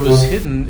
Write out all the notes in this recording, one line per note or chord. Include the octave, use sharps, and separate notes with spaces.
C3